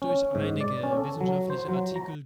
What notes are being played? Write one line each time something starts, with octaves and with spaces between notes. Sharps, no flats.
C#4
G#2
D5
C#4
A4
F#3
C5
F#3
A#5